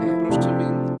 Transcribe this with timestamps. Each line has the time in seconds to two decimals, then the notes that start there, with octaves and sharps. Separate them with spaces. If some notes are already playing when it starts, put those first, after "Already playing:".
Already playing: F3 A3 E4
0.29 C3 F3 A3 D4 G4